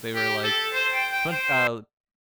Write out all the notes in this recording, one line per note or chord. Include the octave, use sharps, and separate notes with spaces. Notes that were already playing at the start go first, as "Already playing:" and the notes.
G4
A4
C5
G5
G5
C5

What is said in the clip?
they were like, uh,